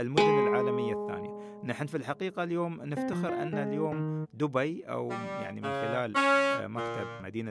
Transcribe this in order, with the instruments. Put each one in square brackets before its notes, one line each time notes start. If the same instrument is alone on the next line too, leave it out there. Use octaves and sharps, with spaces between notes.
[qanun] G#3 B5
[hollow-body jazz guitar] C4
F3
F4
G#3
D#3
[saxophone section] G3
C#3
C#4
A#2